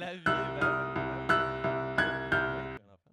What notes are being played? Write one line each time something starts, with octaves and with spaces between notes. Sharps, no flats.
C2 E6 F#6
C2 D#6 F6
C2
C2 E6 F#6
C2
C2 F#6 G#6
C2 F6 G6